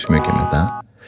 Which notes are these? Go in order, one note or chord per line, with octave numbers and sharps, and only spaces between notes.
F#4 D#5 G#5 B5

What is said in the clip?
σημείο και μετά